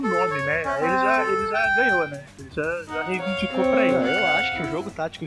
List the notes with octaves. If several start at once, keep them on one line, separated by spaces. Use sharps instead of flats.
A4
C#5
C#4
C4
A4
G5
D#4 F#5
C#5 F5
C4 C#5
F5 F#5
E4